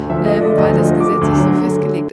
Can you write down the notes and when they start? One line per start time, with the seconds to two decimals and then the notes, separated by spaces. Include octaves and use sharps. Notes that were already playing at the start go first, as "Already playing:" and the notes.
Already playing: D2
0.10 F3 E5
0.25 A3 D#5
0.41 D3 D5
0.58 D2 D#5
0.73 F3
0.89 A3
1.00 D6
1.05 D3
1.21 D2
1.37 F#3
1.53 A3
1.69 D3